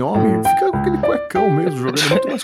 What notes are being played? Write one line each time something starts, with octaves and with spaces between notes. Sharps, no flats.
A2
G5
C#2
D5
G4
C5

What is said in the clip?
homem, fica com aquele cuecão mesmo, jogando muito mais